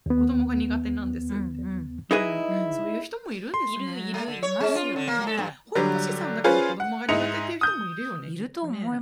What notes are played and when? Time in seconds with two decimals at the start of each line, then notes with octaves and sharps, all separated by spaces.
0.06 D#2 B3
2.11 D#4 E4 G#4 B4 D#5
3.54 C6
4.14 A3
4.28 D3
4.43 C#5
4.60 G#3
4.75 F4
4.96 D3
5.08 A#3
5.27 A4
5.38 G2
5.75 D3 F#3 G3
6.44 C#4 F4 G#4 B4 C5
6.80 F#5
7.09 G#2 E4 D#5 C#7 F7
7.61 D#6 G6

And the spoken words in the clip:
子供が苦手なんですって。うんうんうんそういう人もいるんですね。いる、いる、いますようん保育士さんだけど子供が苦手っていう人もいるよね。いると思いす。